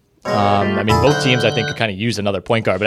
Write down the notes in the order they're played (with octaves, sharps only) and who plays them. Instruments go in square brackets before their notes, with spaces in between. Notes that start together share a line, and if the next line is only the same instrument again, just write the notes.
[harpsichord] B2 G#3 [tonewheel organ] C#5
[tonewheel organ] A3 F4 G4
[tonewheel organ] F2 A#2 D3 [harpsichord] E4 G#4 A4
[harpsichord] B1 C5 [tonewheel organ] D3 F#6 G6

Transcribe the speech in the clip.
Um, I mean, both teams I think could kind of use another point guard, but